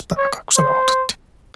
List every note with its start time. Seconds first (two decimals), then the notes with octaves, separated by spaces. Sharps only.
0.17 C#5
0.56 C5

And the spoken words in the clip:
päivä, kun se nauhoitettiin.